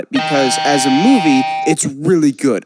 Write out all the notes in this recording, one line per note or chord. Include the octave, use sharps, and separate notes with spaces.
D#5 G5